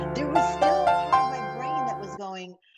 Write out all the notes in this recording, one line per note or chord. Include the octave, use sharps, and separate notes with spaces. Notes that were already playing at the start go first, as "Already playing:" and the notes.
Already playing: D2 D3 F3
F5 A5
D5 G5
F5 A5
G5 C6